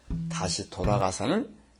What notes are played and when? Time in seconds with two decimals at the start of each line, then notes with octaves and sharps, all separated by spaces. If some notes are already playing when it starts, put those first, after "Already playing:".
0.10 E3
0.84 B2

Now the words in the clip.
다시 돌아가서는